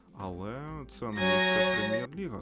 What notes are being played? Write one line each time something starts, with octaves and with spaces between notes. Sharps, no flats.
F#3 C#5 G#5 A#6